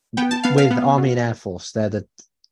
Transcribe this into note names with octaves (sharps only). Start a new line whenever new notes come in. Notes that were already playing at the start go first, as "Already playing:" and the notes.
B3 G5
A5
B3 F5
F5
B3
B2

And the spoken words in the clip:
With Army and Air Force, they're the